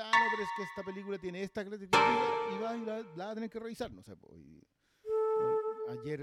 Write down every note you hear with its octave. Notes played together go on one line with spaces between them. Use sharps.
A#5 C#6 A6 B6
A4 A#4 C5 D5 G#5
A4